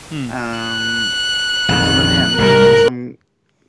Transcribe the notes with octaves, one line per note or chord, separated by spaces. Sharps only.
F#6
A#1 F2 D#3
C2 G#2 G3 A#4